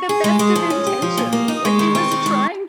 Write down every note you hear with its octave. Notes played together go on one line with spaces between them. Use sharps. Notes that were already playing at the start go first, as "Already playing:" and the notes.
Already playing: C#6
G#4
G#3
G#3 D#6
F3
C#4
G4
F3
A#2
A#3
D#4
D#6
G#3 C#6
D#3
C4
D#3
G#3